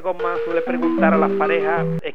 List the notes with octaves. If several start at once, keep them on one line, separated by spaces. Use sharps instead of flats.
A#4
A#4
B4
B3
E4
G3
G4
G4
G4
G4
E3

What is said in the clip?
Goldman suele preguntar a las parejas es